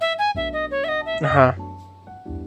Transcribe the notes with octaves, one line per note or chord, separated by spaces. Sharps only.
E5
G#5
E5
D#5
C#5
E5
D#5
E5
D#5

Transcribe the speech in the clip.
Ajá.